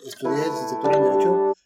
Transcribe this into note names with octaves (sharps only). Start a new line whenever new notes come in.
A3 E4 B4
G3 D4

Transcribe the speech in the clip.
Estudié licenciatura en Derecho